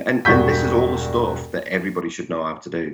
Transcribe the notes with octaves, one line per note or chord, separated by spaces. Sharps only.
E1 G2 F#4 C#6 G6 B6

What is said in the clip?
And and this is all the stuff that everybody should know how to do.